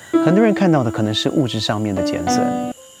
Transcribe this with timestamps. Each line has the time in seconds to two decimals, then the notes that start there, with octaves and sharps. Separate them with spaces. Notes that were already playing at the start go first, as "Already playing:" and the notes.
0.13 E4
1.97 D4
2.27 B3